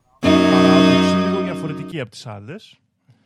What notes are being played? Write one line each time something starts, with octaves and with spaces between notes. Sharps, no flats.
F#2 D#4